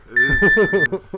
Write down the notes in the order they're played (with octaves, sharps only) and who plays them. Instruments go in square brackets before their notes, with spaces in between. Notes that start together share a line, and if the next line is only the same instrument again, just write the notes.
[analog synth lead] A6